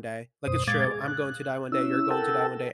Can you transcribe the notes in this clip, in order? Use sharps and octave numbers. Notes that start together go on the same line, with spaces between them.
F#2 B2 C5 D#6
A#2 G#3 F5 D6 G#6 A6
G#4
F#6
C#4 E4 E6
A4 A#4 F#5 G5 A5 E6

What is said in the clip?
day. Like it's true. I'm going to die one day. You're going to die one day.